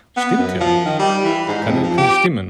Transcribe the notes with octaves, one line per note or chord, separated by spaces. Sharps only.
B3
F#2
F3
D#3
G3
E3
G#2
F2
F3
G4